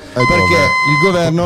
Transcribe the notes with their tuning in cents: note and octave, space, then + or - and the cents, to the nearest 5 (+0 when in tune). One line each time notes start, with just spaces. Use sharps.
C6 -30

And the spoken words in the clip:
E dove? perché il governo,